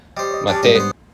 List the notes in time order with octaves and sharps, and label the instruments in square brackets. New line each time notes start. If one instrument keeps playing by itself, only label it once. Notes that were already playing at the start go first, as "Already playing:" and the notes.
[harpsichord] G3 C5 [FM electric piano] D#5
[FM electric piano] C#5 D#5
[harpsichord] G3 C#4 D4
[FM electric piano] G#2 G3 D4 [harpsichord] D#5
[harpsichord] B3 C5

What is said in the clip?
まあ、手